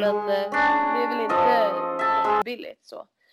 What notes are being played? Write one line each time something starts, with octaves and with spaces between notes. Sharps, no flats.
G#3
C#4 D4
A#5
F3 A4 D#5 F5
E5 A5
G#3 E6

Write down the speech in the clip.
Men eh, det är väl inte jättebilligt så.